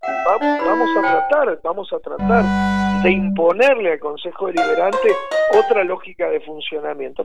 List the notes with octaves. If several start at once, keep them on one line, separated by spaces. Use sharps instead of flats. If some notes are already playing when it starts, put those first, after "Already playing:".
C#4 E5 F#5
D4 D5
E4 B4 B5
C5 G5 A5
G1 G3 B4 F#5
F5
C5
C#5
D#5
G5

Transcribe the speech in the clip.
a vamos a tratar vamos a tratar de imponerle al Consejo Deliberante otra lógica de funcionamiento.